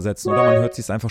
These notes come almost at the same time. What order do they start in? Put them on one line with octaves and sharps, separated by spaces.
F#4 C#5 D#5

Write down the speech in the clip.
setzen oder man hört sich es einfach